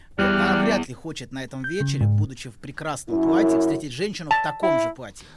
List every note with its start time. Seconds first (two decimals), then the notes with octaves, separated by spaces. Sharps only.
0.19 E2 G3 D5 G5 F6 F#6
1.64 G6
1.81 C#3
2.01 G#2
3.10 F#2 E4
4.31 A5
4.63 E4